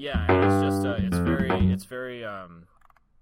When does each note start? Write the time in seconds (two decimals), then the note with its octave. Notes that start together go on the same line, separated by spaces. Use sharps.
0.14 E2
0.29 F#2
0.42 G2
0.98 F#2
1.12 F2
1.26 E2
1.39 F2
1.49 F#2
1.60 F#2